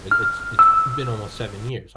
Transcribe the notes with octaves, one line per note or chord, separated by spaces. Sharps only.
F6
E6